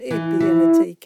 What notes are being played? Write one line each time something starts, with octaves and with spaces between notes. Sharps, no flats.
E3
E3